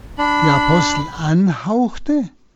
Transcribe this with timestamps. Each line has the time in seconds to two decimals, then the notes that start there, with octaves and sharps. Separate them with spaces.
0.18 D4 B5